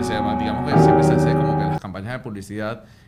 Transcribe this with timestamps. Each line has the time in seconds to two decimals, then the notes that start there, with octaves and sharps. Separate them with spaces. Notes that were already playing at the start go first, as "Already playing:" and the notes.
Already playing: E2 B2 F#3 F#4
0.72 E2 D#3 F#3 G4